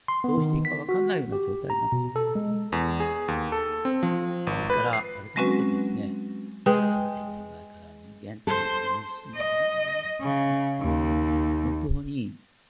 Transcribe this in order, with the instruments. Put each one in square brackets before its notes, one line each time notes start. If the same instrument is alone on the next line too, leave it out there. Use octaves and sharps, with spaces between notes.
[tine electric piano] C6
B3
D#3
B6
F#4
G4
A#5
B2
A4
G#3
[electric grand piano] E2
G#4
D#2
A4
C4
F3
G#1
B4
C7
[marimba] F#3 G#3 C4 C#4 F#4 B4
[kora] G#3 [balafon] B4 G5
[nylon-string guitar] A4 [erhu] C5
[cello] D#5
C#3
D#2